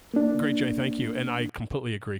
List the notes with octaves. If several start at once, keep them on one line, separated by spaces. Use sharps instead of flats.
A#3 D4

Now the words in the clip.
Great, Jay. Thank you. And I completely agree.